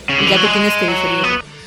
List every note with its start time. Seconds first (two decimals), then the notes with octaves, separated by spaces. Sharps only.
0.09 C#3
0.19 D3
0.27 E3
0.36 F#3
0.44 G#3
0.88 F#3
1.24 B3